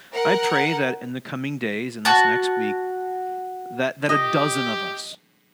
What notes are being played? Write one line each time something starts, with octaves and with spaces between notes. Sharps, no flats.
A#4 F#5
F#4 A5
G4 D#5